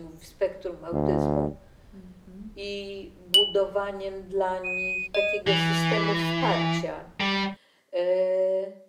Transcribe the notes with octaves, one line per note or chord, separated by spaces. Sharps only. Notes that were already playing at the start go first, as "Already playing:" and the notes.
D2
F#7
D#7
D#5 D#7
E3
G3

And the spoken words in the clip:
mówi spektrum autyzmu mhm. i budowaniem dla nich takiego systemu wsparcia. E,